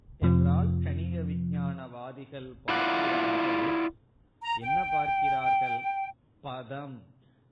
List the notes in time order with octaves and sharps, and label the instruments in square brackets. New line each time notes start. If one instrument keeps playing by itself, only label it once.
[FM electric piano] F2 C3 F3
[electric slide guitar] E4 F4 D5 F#5
[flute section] A#5
G5